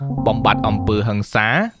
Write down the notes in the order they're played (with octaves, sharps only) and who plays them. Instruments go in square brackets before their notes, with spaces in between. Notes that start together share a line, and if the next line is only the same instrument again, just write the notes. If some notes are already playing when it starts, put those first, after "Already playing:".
Already playing: [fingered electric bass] C#3
B3
F#1 A#3 C4
C#3
A#3 C4
F#2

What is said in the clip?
បំបត្តិអំពើហិង្សា